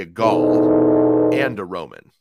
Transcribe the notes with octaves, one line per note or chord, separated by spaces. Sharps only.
E2 B2 E3 D#4 A4 C5